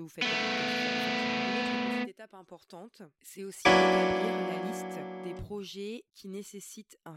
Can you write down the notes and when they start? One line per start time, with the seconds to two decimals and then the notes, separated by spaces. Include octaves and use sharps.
0.22 A3 B3
3.65 F#3 A#3 C#4 D4 E4 B4